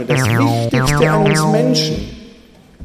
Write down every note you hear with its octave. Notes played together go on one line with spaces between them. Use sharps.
D3
C3
G#2
A#2
C3
D3
D#3
D3
D#3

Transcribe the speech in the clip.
Und das Wichtigste an uns Menschen